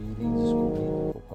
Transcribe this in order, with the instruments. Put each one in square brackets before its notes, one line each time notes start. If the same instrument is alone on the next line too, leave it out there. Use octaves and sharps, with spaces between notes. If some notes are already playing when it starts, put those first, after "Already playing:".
[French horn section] G#2 D#3 F#3 A#3